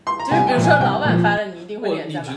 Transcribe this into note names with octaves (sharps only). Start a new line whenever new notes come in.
C6
A#5
C2 G#5
G5
A#2 F3
G#5
C2 G5
A#2 F3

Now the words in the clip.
就是比如说老板发了，你一定会我你点赞你？